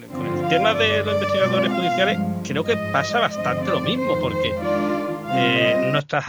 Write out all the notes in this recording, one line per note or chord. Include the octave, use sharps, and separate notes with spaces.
G2 D3 F3 C4 F4
F5
G2 D3 G3 D5
D5
B2 G#3 C4 F4
F5
G2 F3 G#3
G#2 F3 G#3 D#5
G2 D3 F3 C4 D#5
D5
F2 D#3 G#3 C5
C5
D#3 G#3 D4 F4 D5
C3 G3 C4 F4 F5
D#5